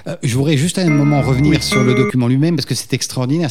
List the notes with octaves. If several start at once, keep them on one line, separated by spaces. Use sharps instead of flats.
A3 D#4 C7
D2
G#3 D6 C7 C#7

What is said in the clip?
je voudrais juste à un moment revenir sur le document lui-même, parce que c'est extraordinaire,